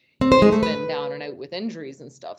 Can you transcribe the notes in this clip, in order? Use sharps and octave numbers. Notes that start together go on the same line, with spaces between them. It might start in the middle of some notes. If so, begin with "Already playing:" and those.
C4
C5
G#3
A3
B4